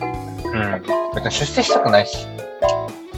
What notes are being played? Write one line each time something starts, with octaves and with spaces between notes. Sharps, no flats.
D#4 F#4 B4 F#5 G#5
F4
F4 E5 A5 C6
F#4 A4 D5 E5 F5
C5
D5 E5 F#5 G5 B5 C6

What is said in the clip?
うん。別に出世したくないし、